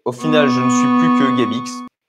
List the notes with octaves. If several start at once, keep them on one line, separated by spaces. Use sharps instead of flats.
B3 C#6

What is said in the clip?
au final, je ne suis plus que Gabix.